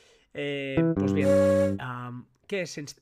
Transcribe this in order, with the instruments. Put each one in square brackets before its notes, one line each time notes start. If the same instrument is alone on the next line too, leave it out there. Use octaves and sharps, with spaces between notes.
[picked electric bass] E3
G2
[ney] C#5